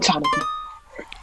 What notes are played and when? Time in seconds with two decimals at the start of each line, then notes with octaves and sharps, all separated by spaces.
0.24 C6
0.33 D5
0.41 D#6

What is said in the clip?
de faire un enfant?